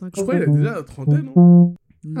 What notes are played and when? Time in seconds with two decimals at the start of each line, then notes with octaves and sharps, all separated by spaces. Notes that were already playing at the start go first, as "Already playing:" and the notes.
0.17 G3
0.31 F3
0.46 D3
1.06 D3
1.36 F3